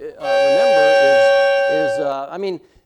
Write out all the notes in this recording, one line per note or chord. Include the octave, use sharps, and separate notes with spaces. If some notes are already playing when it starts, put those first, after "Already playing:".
C#5 G5